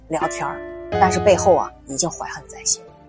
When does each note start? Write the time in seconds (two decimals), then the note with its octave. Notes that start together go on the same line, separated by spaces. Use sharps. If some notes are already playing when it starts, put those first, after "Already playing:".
0.21 F4 D5 E5
0.92 E2 G2 F3 G#4 D#5 F#5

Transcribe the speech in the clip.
聊天儿但是背后啊已经怀恨在心，